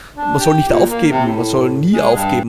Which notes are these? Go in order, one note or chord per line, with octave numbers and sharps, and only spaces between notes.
D4
G4
A#2
A#3
C3
A2
G#3
G2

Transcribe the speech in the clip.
man soll nicht aufgeben, man soll nie aufgeben,